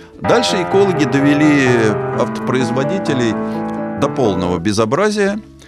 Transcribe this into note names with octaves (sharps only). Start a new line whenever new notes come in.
F2
F3
C3
G#3
F2
F3
C3
G#3
A2
A3
E3
D4
A2
A3
E3
D4
D3
B3